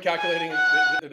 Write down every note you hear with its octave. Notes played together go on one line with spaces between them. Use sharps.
G#5
F#5